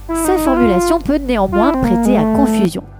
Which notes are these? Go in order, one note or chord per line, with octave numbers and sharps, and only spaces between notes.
E4
D#4
D#4
E4
F4
F4
E4
C4
A#3
G#3
A3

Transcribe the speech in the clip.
sa formulation peut néanmoins prêter à confusion.